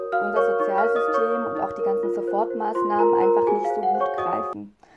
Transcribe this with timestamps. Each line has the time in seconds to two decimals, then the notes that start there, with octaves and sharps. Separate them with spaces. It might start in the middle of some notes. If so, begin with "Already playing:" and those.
Already playing: F#4 A#4 C#5 D#6
0.12 F#4 F5 F6
0.36 A#4 C#5 C#6
0.60 D#4 C#5 C#6
0.78 F5 F6
0.84 A#4
0.95 D#5 D#6
1.08 D#4
1.14 C#5 C#6
1.31 C#5
1.55 D#4
1.79 A#4
2.03 F4
2.28 C5
2.50 C5
2.75 F4 C5 C6
2.99 F4 A#4 A#5
3.22 A#4 C5 A#5
3.47 F#4 G#4 G#5
3.65 F5
3.70 C5
3.83 F#5
3.95 C5
4.00 C#5 C#6
4.18 F#4 D#5 D#6